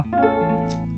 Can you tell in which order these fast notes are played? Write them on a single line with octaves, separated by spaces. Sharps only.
F4 C#4 A4